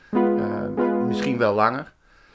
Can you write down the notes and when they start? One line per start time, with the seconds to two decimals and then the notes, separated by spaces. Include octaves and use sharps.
0.13 G#3 B3 F4 B4
0.77 G#3 B3 F4 B4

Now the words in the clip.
eh, misschien wel langer.